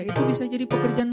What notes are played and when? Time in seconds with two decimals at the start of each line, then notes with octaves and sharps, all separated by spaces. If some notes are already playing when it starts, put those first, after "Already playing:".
0.09 F3
0.16 C3 D#3 D4 F4 G#4 D5 G#5
0.71 D3 F3 F4 G#4 D5